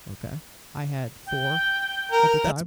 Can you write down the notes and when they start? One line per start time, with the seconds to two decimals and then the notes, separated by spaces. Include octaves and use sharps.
1.26 G5
2.12 A#4